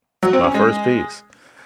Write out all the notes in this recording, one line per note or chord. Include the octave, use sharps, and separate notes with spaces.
F#3
C4
C#4
G#3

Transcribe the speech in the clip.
my first piece.